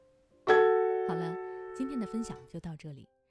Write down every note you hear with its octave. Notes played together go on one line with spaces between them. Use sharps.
F#4 A4 G#6